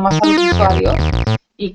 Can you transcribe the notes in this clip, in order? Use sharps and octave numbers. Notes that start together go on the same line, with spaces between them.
D#3
D#4
F4
F2
E2
F#1
D#2
A#1
A2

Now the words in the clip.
más a los usuarios y